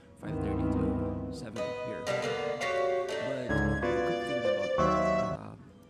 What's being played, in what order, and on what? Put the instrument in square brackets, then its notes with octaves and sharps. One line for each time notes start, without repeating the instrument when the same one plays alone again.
[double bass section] C#2 G2 D#3 E3 B3 C4
[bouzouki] B3 D#5
B2 G3 A#3 D4
D3 A#3 B3
F#4 G4 C#5 F5
A3 D4 D#4
[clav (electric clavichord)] C#2 G#2 D3 [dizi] G#6
[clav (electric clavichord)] B3 F4 F#4 [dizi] D5
[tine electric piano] C5
[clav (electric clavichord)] D#2 F#3 C5 [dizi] E5 [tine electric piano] C#6